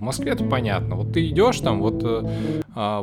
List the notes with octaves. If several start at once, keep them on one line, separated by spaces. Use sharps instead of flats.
A1
C#4
A1 B3
E1 A2 A3
D#2
E1
D#2
E1
D#2
C#3
E1
A1 E3
A2
A2
A1
A2 E3
A2 D#3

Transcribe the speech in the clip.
Москве это понятно. Вот ты идешь там, вот, э, а,